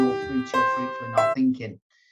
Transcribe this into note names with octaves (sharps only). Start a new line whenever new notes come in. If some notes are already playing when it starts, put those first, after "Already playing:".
Already playing: G4
C5
E5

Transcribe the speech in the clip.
more fruity or fruitful in our thinking.